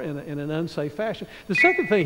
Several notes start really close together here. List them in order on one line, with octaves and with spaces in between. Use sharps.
D#7 B6 C#7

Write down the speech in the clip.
in, a, in an unsafe fashion. The second thing